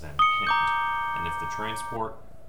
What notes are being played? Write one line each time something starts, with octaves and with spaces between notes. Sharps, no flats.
D#6 C#7 G7
A#5 D6 G6